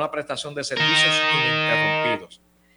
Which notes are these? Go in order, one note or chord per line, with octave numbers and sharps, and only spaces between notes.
D#4 A#4